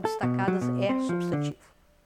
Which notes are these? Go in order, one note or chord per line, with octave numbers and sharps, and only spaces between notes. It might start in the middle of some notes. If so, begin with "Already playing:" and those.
A4
B2
F#3
B2
C4
F3
D3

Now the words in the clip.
destacadas é substantivo.